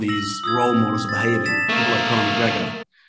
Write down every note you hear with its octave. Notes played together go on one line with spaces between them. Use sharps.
E6 A#6 F#7
F4 D#6 E6 G#6
C4
A6
D4 A6 B6 E7
A3 A#3 A#4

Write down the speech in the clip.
these role models are behaving, people like Conor McGregor,